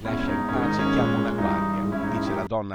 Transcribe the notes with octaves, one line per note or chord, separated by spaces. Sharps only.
B2 G#3 C#4 E4
C#4
D#4
G#2 D#3 G#3 C#4
D#4
C#4
A#2 G#3
G2 E3 G3 D#4
G#2 E3 G#3
C#4 E4
D#4
C#4 E4
E3 G#3 D#4 G4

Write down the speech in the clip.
lascia in pace, chiamo una guardia, dice la donna